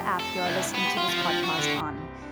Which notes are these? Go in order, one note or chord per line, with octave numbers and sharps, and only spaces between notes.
A4
C2
B3
F4
F3
F3
F#4
D3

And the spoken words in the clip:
app you are listening to this podcast on.